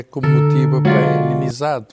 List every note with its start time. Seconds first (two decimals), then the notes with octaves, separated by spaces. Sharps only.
0.23 D3 A4 A#4
0.85 F#3 G#3 F4 D5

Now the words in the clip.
como motivo para inimizade,